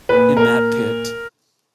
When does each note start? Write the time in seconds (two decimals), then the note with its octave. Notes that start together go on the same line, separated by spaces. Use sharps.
0.09 A#2 B4
0.37 A#4